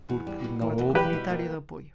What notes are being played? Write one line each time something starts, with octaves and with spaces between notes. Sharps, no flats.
E2
G3
B2
A#3
E2
G3 G4 B4
B2
A#3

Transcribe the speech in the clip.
porque não quadro houve... comunitário de apoio.